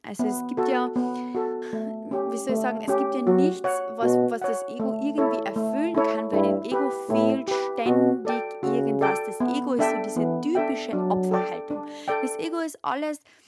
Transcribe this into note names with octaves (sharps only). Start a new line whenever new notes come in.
B3
F#4 A4
B3
F#4 A4
A3
C#4 G4
A3
C#4 G4
F#3 F#4
C#5 F#5
B2 F#4
C#5 F#5
A3
E4 A4 C#5
A3
E4 A4 C#5
G2 E4
G4 B4
A2 E4
G4 B4
B2 F#4
A4 D5 G5
C#3 F#4
A4 D5 G5
B3
D4 A4 E5 G5
E3 B3
D4 A4 E5 G5
F#3 D4
A4 D5 G5
D4
A4 D5 G5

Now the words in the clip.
Also es gibt ja, wie soll ich sagen, es gibt ja nichts, was, was das Ego irgendwie erfüllen kann, weil dem Ego fehlt ständig irgendwas. Das Ego ist so diese typische Opferhaltung. Das Ego ist alles,